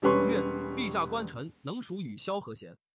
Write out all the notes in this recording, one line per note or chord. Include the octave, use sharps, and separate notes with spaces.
E1 G3 C#4 B4 C6 C#6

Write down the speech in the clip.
曰：“陛下官臣能孰与萧何贤？”